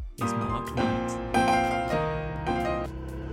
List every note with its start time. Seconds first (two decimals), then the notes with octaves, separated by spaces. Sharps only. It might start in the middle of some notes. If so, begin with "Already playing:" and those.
0.21 A#2 G3 A#3 D#6
0.41 D#6
0.49 C6
0.77 A#2 F3 C4 G5
1.34 A#2 F3 C4 G5
1.48 G5
1.53 F5
1.71 F5
1.90 D#3 A#3 D#5
2.47 A#2 F3 C4 G5
2.55 F5
2.65 D#5